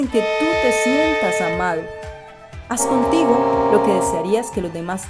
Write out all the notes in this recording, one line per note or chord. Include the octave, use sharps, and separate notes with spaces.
A4 D#5
C3 A#3 C#4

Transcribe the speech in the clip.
en que tú te sientas amado. Haz contigo lo que desearías que los demás